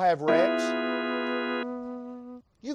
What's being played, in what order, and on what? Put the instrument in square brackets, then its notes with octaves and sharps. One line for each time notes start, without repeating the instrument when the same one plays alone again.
[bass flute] B3 [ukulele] E4 [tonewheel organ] F4 G#4 B4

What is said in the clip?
have wrecks. You're